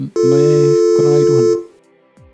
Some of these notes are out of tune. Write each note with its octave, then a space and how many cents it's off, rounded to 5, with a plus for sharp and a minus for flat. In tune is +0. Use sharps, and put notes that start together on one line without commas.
F4 +0 A4 +0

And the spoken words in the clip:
no es coronavirus al menos.